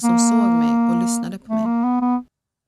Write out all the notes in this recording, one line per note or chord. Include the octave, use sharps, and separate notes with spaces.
A#3
A3
A#3
B3
B3